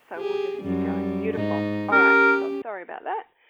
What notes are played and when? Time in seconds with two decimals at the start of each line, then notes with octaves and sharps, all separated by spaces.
0.16 G4 G#4
0.61 F#2 G3
1.33 G#2 D#4
1.92 C#4 G4 A#4